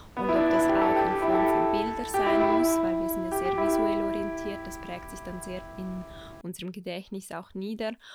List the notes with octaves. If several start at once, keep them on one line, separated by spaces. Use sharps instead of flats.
B3
E4
D4
E4
G4
A4
G4
G4
E4
G4
A4
G4
E4
E4
E4
G4
G4
E4